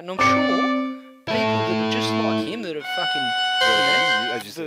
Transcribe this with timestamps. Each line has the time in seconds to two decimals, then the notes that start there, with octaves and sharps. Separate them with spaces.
0.19 C4 D5 D6 C#7
1.28 E4 A4
2.84 F#5
3.61 C5